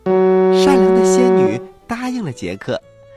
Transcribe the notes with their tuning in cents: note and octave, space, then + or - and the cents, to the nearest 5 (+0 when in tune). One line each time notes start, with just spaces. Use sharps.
F#3 +20